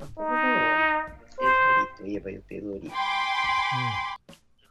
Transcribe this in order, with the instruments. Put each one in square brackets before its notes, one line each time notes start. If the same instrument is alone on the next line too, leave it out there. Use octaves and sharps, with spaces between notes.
[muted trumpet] D#4
C5
[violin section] G5 G#5 B5 C6 D6